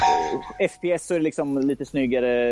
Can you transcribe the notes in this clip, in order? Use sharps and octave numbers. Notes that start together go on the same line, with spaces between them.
F#5 G5 A#5